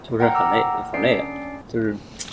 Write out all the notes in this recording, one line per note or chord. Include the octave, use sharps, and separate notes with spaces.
F#5 G5 A#5 F6
F#5 A#5 D6 E6
C#4 D4 D5 C7 D7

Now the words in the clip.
就是很累，好累啊！就是